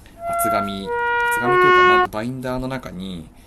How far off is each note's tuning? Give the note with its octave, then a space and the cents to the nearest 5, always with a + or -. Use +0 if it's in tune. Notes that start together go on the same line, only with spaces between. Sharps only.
F5 -40
A#4 +40
F#4 -30